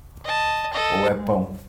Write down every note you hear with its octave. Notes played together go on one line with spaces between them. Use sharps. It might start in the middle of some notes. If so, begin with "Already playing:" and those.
D#5 A5
A4 D#5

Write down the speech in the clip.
ou é pão.